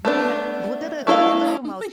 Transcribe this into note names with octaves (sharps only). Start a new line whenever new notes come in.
A3 B3 D4
A3 E4 A4 D#5 F5